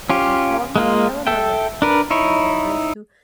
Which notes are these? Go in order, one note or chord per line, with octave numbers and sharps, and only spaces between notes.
C#4 F4 G4
G#3 A#3 F4
A4 E5 G5
D4 A#4 B4
D#4 E4 C#5